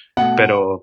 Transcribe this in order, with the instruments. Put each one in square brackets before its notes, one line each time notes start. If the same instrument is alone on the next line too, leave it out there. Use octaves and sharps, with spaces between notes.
[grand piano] B2 A3 F#5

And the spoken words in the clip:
pero,